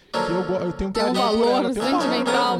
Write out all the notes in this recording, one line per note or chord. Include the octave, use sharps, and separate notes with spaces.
D3 F3 F#3 A#3
A4 A5
B3 G4 D#5 F#5
E2 E3 F5
F#2 C#3 F3
F2 C#3 B3 A#4 D#6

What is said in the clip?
que eu, eu tenho um Tem um valor tem um valor sentimental mesmo.